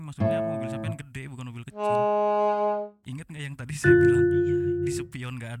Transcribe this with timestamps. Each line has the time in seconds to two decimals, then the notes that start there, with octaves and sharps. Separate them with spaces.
0.20 A2
1.73 G#3
3.84 F#2 D3 F4 F#6 A6